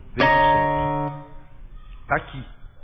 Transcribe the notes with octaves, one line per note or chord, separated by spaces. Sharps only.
D3 C#5 D#5 A#5